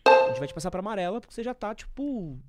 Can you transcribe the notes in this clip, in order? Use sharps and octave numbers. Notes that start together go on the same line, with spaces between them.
C5 A5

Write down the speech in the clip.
a gente vai te passar pra amarela porque você já tá, tipo.